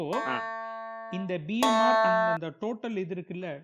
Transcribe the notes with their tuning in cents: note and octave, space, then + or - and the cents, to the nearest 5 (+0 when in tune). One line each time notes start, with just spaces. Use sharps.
A3 +40
A3 +10